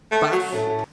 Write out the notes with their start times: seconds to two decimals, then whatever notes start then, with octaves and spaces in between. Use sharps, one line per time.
0.11 A3
0.32 F#3
0.52 A2 A3 C#4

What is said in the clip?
paz,